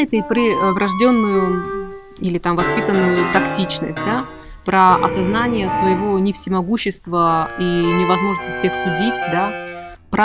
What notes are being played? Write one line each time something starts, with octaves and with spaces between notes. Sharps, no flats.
D4
C6
C#6
G4
D3 F#3 C4 E4 G4 A4
A2 F3 G#3 B3
F3 G3 C4 F4 G4 G#4
D#3 C#4 C5 D5 G#5
B2 D#3
F1 G#2 A#4 B4 D6
D4 D#4 A5
A#2 G#6
A4 C6
B2 G5
F3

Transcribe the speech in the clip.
это и при э, врожденную или там воспитанную тактичность, да, про осознание своего не всемогущества и невозможности всех судить, да, про